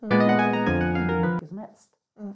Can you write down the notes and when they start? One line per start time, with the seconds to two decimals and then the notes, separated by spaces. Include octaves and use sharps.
0.11 A#2 G#3 B3 D5
0.20 D#5
0.29 F#5
0.39 G#5
0.53 A#5
0.66 F2 D3 F3 G#5
0.81 F#5
0.95 F5
1.09 A#4
1.23 F3 B4